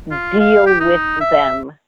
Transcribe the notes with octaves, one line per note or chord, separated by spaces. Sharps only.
F4
F5
G4
D#4
E5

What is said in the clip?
deal with them